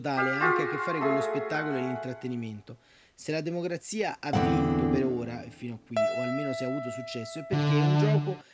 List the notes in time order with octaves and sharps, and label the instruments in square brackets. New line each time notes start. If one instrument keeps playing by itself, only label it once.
[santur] G4 F5
F4 F#4 G#4
A3 G#4
F#5
[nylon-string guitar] E2 D3 F#3 C4 F#5
[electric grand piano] E5
[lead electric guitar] D3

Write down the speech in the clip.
tale ha anche a che fare con lo spettacolo e l'intrattenimento. Se la democrazia ha vinto per ora e fino a qui, o almeno se ha avuto successo, è perché è un gioco